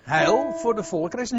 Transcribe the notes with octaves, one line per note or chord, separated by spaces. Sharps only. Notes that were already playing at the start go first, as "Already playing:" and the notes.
D#4 E4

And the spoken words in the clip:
heil voor de volkeren, is een